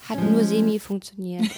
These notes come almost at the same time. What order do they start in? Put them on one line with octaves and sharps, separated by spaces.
C#4 F3 G#3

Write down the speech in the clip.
hat nur semi funktioniert.